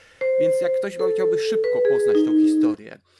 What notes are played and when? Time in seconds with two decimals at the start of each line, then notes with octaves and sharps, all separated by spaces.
0.21 C5
0.99 A4
1.64 B4
1.85 G#4
2.15 D#4